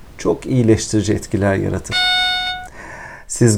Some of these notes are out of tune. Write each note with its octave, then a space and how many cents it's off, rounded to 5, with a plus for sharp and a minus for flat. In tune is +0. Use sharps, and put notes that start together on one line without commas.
F#5 -20